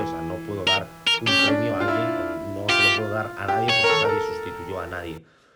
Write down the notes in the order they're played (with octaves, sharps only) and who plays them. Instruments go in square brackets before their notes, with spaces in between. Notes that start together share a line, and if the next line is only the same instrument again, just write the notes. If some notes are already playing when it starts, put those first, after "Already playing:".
Already playing: [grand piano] E3
[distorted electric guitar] A#4
A#4
[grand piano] C#4 [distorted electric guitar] G4
[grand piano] C#4
D4
F4
E4
[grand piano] F4 [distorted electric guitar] G4
[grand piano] G4
[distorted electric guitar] C#5
[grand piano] A#4
A4
A#4
A4